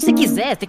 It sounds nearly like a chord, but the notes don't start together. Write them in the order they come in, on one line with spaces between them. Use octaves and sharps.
D#4 A#3 C#4